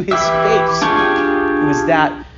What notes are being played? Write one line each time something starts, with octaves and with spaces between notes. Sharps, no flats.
E3 E4 G4 E5
D4 F4 G4 G#4 C#6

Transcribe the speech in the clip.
his face. It was that,